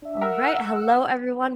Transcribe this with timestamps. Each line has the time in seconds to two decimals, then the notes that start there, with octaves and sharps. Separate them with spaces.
0.02 D4 E5
0.21 A#4 E5 F#5 E6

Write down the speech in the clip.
All right. Hello, everyone.